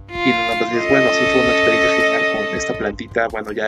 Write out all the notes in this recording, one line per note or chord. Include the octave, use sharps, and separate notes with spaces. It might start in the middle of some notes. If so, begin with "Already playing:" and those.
F4
C#4 A4 D#5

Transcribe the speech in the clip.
Y nada más dices, bueno, sí fue una experiencia genial con esta plantita, bueno, ya